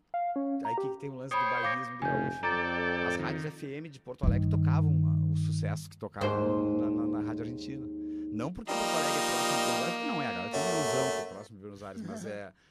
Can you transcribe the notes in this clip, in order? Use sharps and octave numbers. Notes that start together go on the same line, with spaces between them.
F5
C#4
A#5
G4
C5 C#5 G5 B5 D#6
F5 D6 A#6
F1 C#3 G#5 G6
F2 A4 D5 G5 A#5 D6 A6
D#3
G2 D#3
D#2 G#2 C5
F3 G3 A#3 D#4 D#5
F#2 A3